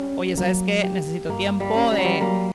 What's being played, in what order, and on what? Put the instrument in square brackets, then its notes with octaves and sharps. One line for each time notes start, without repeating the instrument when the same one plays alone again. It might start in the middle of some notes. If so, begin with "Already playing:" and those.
Already playing: [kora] G3 [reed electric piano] C#4
[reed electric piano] F#3 [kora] A#3
[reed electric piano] G4
[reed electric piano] G2 [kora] A#3
[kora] G3
[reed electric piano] C#4
[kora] G3
F#3
G3
[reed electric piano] F#3 [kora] A#3